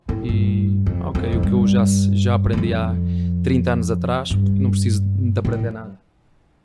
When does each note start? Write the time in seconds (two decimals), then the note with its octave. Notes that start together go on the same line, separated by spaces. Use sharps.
0.09 A2
0.29 G2
0.86 F2
1.15 F2
1.32 A2
1.43 G2
2.53 G2
2.57 F2
4.30 G2
5.45 A2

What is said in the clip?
e, ok, o que eu já, já aprendi há 30 anos atrás, não preciso de aprender nada.